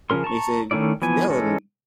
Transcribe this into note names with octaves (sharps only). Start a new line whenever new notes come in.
C#3 F3 C#4 A#4 C6
A5 A#5 C#6
D#3 A3 C#4 E4 D5
E3 F3 B3 G#5
E3 G#3 C#4 A4